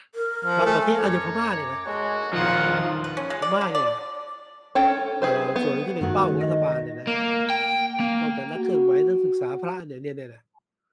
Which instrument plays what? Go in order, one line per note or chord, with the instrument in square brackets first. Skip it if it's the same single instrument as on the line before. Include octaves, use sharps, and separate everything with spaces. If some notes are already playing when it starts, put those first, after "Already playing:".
[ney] A#4
[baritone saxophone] F3
[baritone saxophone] A3 [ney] G#5
[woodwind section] F#2 A#5 D6 [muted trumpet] C#5
[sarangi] G#3 [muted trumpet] F#4 [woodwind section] A4 A#4 C#5
[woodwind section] E2 A#2 [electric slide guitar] D#3 F3 [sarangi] F4 [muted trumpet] F#5
[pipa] B4
C#4
G#3
D5
D3
D5
[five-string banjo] C#4 A4 G5
G#4 B4 C5
B3
[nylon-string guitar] D#3 A3 F#4
[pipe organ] D#5
[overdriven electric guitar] A#3
G5
A#3
[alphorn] F#4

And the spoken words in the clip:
บางประเทศอาอย่างพม่าเนี่ยนะพม่าเนี่ยเอ่อส่วนที่เป็นเป้าของรัฐบาลเลยนะนอกจากนักเคลื่อนไหวนักศึกษาพระเนี่ยเนี่ยเนี่ย